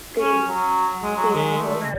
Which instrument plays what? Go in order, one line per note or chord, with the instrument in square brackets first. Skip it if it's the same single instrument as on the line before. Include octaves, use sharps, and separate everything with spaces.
[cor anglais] C#4
F#3
G#3
F#3
G#3
G#3
A3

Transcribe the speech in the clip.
Sí, sí, eh,